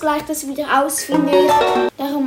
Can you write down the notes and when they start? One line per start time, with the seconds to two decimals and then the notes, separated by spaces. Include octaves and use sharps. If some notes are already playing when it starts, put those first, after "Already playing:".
0.98 A#6
1.12 F3 D#4 D#6
1.33 F#4 A#5
1.49 D5 E5 A5 D6
1.61 F#4 A#4 D5 E5 A#5
1.75 B3 F#4 G5